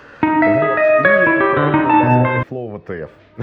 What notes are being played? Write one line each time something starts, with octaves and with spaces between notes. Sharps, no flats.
D#4
E5
G#4
D#5
C#5
E4
G4
D3
D#4
A5
B2
C5